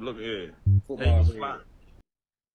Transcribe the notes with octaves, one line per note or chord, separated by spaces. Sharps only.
G2
E2